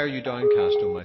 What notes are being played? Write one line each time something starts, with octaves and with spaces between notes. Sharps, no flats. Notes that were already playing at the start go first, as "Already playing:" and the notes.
D5
G5
G#4
G5
G5